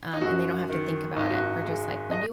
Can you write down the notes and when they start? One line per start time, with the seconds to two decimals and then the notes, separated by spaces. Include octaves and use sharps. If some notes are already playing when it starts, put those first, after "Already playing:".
0.13 D#4
0.21 F#2 F#4
0.69 D#3
1.16 G#1 D#4
1.30 F#4
1.43 D#4
1.63 G#3
2.11 D#5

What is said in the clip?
um, and they don't have to think about it. We're just like, when do you